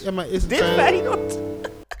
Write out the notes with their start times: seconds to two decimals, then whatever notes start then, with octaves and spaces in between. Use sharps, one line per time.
0.58 G2 E3 A4